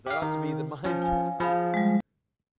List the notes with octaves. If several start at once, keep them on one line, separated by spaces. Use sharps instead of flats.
G4 F5
D#3 A#5
F3 C#4
F5 G#5
F3 G#4 F5 B5
G3 G#3